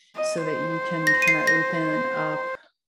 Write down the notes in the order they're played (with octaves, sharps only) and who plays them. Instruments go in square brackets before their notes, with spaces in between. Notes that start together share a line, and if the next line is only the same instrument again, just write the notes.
[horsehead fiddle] D#5
C5
[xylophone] A#6
D#7
C7
A#6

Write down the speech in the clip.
so that you can kind of open up